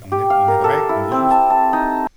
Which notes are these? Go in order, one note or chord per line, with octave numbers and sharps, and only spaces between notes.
G4
F5
A#4
A4
E4
C4
A5
A5
D#4